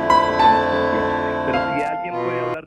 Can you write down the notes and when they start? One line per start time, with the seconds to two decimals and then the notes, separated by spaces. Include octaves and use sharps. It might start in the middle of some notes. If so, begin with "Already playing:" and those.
Already playing: F2 D3 F3 A3 E4
0.10 B5
0.39 A5
1.53 F5
2.11 B2 B3 F4